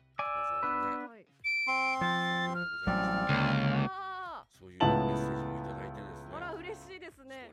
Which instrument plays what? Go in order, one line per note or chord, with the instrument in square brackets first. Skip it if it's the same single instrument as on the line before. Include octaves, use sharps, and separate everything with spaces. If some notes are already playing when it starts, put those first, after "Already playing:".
[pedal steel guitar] D5 G#5 [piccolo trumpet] E6
[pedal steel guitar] B3 D4 B4
[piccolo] D7
[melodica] C4 C6
[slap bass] F3 [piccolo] A6
[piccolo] F6
[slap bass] A1 F#3 G3 [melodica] C4 D5
[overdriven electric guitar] C#2 [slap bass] D3 A#3
[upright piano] C#2 A2 B3 E4 A5 F#7